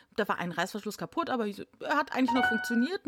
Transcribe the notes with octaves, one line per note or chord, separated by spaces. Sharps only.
A#5
F#5
F#6